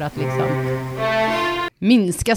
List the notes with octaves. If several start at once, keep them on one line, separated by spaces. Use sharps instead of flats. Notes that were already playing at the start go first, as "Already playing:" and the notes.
C3
A3
F4